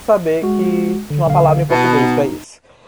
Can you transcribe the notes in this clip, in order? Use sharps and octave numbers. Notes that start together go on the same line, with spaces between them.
G#3 F#4
D3
B1 D3 F5
B2 E4 A5
D#4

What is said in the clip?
saber que tinha uma palavra em português para isso.